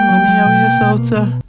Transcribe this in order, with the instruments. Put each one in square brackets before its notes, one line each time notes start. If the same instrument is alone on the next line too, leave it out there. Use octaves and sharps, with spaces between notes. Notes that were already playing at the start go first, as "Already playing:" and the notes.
Already playing: [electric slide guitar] A#3 [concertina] G5
[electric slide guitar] F#3
F#3
B2
A#3
B2
A#3
B2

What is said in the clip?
mani jau iesauca